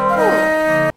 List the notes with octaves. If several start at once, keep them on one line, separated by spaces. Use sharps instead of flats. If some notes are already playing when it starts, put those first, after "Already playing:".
Already playing: D#3 G3 C4
F5
D#4 D#5
D3 F3 A#3